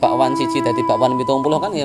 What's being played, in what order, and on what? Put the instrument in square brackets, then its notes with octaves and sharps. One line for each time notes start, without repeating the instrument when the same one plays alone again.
[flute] E4 [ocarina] B5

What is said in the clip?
bakwan siji dadi bakwan 70 kan ya